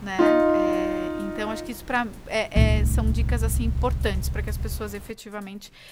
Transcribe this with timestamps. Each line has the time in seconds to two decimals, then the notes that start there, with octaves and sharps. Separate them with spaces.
0.19 D#4 F4
2.56 D1 C2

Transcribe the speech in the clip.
né? É, então, acho que isso pra, é, é, são dicas, assim, importantes para que as pessoas efetivamente